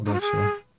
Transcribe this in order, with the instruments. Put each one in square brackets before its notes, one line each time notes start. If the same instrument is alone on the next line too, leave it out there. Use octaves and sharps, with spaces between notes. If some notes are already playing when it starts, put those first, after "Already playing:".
[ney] D#4
F#4
G#4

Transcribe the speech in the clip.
да, все.